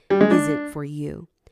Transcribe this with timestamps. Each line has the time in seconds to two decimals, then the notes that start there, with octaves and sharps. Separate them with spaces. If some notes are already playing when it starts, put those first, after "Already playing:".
0.10 G3
0.21 G#3
0.31 D4